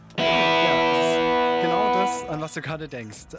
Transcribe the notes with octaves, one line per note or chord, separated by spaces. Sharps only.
B3 E4